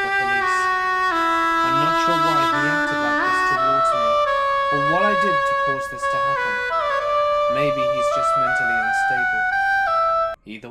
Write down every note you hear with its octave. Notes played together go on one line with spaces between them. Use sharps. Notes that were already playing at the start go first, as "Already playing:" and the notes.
Already playing: G4
F#4
E4
D4
D4
F#4
E5
D5
C#5
C#5
B4
E5
D5
C#5
D5
E5
F#5
G5
F#5
G5
E5